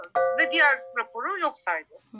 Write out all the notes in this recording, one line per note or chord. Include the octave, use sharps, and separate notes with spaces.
C5 F5 D6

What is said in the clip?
Ve diğer raporu yok saydı.